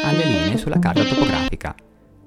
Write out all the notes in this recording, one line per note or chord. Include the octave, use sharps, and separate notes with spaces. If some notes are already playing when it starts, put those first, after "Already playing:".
Already playing: D#4
F3
D4
A3
F3
C4 D4
D4